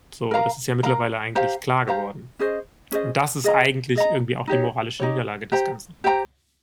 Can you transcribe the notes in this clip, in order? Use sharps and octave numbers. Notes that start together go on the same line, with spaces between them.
A#4 F5 A#5
A#4 F5 A#5
G4 C5 F5 A#5
G4 C5 F5 A#5
C#4 G#4 C5 D#5
C#4 G#4 C5 D#5
G#4 D#5 A#5
G#4 D#5 A#5
D#4 G4 C#5
D#4 G4 C#5
G4 C5 G5 A#5
G4 C5 G5 A#5